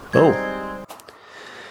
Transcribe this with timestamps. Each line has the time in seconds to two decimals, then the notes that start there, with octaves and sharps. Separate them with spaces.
0.13 G3 G#3 C4 D#4 C5 G#6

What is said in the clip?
Oh,